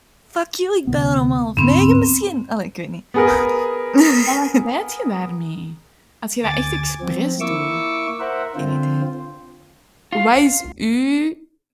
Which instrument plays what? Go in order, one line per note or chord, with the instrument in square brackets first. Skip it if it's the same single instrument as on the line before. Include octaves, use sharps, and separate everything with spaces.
[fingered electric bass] D2 C3 B3
[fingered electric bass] D2 G#2 D3 [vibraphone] B3 C4
[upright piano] B3 G#4 A#4
[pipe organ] D2 G#5 D6 A6
F3 C4
A#3 E4 C#6 D6 E6
A#4 C5 E5 F#5
D3 C4 F4 C5
[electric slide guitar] F4